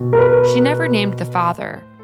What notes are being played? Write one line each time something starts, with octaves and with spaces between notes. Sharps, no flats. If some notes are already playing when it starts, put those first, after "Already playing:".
Already playing: B2
A#4
B4